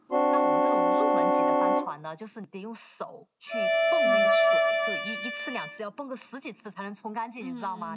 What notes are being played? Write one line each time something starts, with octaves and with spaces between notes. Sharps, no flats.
C4 D4 F#4 C6
D5 E5